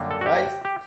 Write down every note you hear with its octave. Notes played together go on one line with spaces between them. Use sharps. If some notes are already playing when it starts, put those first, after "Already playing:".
Already playing: F#2 D3 G3 A#3
A4
F#4
G4
G4